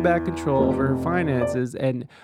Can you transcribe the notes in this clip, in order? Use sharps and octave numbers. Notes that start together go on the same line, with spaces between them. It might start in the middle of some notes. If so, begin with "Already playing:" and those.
Already playing: E2 E3
F1 F2 C3
D5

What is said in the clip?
back control over her finances and